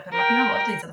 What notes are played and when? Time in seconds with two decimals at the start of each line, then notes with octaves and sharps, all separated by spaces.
0.13 A#4 G5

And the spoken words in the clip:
per la prima volta ho iniziato